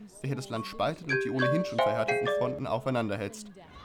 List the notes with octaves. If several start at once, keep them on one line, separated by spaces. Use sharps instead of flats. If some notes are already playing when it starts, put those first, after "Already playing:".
C#6
G4 G6 G#6 D7
D5 C#6 G6 G#6
C5 E5 F5 G5 G#5 C6
G#4 F5 G5 G6 C7
D5 D6 A6